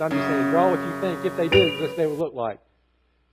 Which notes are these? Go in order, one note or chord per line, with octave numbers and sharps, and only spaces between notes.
F#2 C#3
B4 D7 F7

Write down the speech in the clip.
I'm just saying draw what you think, if they did exist, they would look like.